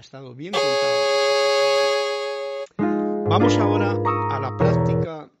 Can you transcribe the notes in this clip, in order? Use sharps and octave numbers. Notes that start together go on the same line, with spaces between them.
G#4 C#5
G#3 D#4 F4
G#2
D4 F4 G#4 A#4 B4
A#5 C#6 D#6 E6 D#7
E2 B2 A#4 C#5